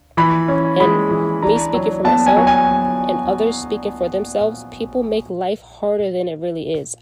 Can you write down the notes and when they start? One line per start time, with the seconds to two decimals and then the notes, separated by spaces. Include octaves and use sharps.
0.17 E3 B5
0.48 C#4
0.80 G#3 B5
1.11 E3
1.43 D4 A#5
1.74 F#3
2.04 B3 A5
2.26 G#5
2.36 F#3
2.47 G#5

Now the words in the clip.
And me speaking for myself and others speaking for themselves, people make life harder than it really is.